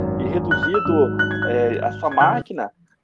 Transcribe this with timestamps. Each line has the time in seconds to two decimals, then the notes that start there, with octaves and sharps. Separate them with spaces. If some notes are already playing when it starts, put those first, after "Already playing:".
Already playing: G#1 F#2 F#3
0.51 F#6
0.63 F#6
0.74 E6
0.85 G#1 G#2 F#3 E6
1.19 F#6
1.31 G#6
1.42 F#6
2.11 G#6
2.20 C#3 E3 F#6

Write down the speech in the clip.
e reduzido é, a sua máquina,